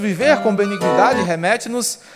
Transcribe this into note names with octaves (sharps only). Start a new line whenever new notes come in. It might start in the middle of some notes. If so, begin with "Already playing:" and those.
G3 F5
D6 D#6 F#6
C#3 C4 F#4 A4 B4 D#5
A3 B4 C#5 A5